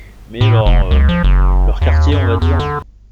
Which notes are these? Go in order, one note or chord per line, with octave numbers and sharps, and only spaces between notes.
A2
F1
C#2
F3
F#1
D#2
F#2
E2
D3